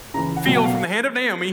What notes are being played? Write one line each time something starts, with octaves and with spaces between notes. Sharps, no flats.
C#3 E3 A#5
F#5
B2 F#3 G5
F#5
F5